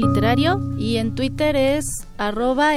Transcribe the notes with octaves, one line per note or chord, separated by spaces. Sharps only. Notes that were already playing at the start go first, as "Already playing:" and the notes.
F#2 B2 C#4 D#6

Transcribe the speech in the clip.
Literario y en Twitter es arroba